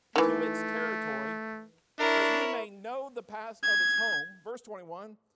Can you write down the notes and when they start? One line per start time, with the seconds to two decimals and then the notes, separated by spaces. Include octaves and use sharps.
0.16 D#3 E3 A3
1.99 D4 E4 A#4 C#5
3.63 G#6